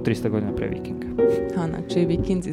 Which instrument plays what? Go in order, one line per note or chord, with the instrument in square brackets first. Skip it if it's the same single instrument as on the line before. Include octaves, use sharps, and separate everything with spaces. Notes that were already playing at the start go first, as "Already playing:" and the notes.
Already playing: [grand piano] E2 B2 F#3
E2 B2 F#3
[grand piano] A#2 F#3 C#4 G4 [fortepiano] A#4
[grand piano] A#2 F#3 C#4 G4